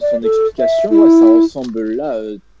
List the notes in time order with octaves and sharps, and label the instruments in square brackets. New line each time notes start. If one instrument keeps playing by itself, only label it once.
[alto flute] D5
A4
E5
E4